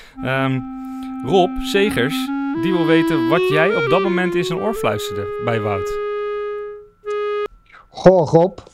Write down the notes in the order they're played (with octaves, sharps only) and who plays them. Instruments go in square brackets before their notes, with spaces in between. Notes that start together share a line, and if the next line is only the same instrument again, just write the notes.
[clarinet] C4
C#4
C#4
C4
C4
C#4
E4
F#4
G4
A#4
G4
F4
F4
F#4
G4
A4
G#4
G#4